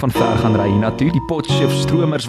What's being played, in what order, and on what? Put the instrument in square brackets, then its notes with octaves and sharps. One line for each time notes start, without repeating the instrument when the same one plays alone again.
[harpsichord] F#2 A#2 [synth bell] E4 A#5 B5
[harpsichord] F#2 C#4 [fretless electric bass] C#3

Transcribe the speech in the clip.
van ver gaan ry hiernatoe, die Potchef stromers